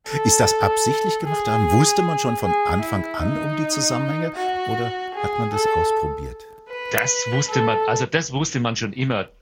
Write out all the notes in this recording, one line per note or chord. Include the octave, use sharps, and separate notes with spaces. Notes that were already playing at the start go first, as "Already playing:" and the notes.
A4
G#4
G#4
E4
D#4
F#4
G#4
A4
B4
A4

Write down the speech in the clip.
Ist das absichtlich gemacht? Daran wusste man schon von Anfang an um die Zusammenhänge oder hat man das ausprobiert? Das wusste man, also das wusste man schon immer.